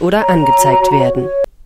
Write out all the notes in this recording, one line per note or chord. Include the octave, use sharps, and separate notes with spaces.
C#5 A#5
C#5
F#4
F#4
C#5
C#5